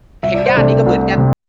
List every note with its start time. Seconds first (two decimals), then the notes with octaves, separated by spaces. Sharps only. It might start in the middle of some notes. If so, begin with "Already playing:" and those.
0.23 C2 E5
0.34 D5
0.46 C5
0.55 C3 A3 D4 D5
0.86 C2
1.18 C3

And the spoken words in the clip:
แห่งชาตินี่ก็เหมือนกัน